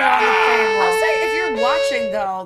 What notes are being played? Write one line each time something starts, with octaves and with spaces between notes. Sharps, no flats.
A4
C#5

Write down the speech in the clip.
on the ah! table. I'll say if you're watching though,